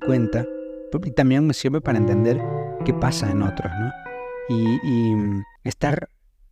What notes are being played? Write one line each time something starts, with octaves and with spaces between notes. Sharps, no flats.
D#4 B4 C5
A#2
D3 F#4 F5
E3
C#4
G5
F#5
B4
A#5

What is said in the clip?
cuentas, también me sirve para entender qué pasa en otros, ¿no? y, mm, estar